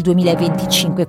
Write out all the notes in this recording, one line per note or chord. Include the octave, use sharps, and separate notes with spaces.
C3 D#3 F#3 G3 C#4